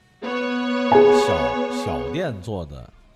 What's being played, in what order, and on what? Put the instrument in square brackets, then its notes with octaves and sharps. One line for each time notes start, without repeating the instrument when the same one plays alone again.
[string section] B3 C#5
[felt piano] G#4 G#5